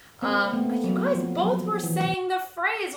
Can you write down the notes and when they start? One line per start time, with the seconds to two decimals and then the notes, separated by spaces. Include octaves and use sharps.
0.22 A#3 C4
0.53 A3 B3
0.84 F#3
1.15 F3
1.38 F#3
1.61 F3
1.83 E3